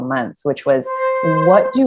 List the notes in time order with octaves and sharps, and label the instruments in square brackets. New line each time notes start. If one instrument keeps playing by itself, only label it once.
[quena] C5